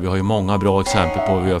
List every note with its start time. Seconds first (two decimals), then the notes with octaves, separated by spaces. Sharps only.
0.20 B5
0.86 C#4 D#4 F#5 G5 C7
1.18 E5